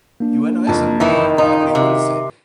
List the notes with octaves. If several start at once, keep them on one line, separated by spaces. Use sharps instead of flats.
A#3 D4
F#1 F2 A5
D#3 E3 D#4 E4
D#4 F5 C6
C3